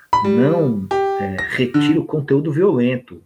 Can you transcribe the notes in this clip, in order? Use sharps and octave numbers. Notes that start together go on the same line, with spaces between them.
B5
G3
G4
A#6
D3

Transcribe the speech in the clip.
não é, retira o conteúdo violento.